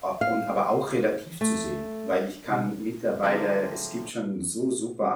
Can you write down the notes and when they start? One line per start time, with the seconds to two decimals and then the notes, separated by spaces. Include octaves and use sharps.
0.21 F5
1.41 A3
3.23 D3 F3 F#3 G#3 A3 C4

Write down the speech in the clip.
und aber auch relativ zu sehen, weil ich kann mittlerweile, es gibt schon so super